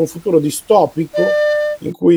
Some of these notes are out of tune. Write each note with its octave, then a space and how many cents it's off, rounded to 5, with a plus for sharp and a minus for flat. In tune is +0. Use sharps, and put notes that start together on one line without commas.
D5 +30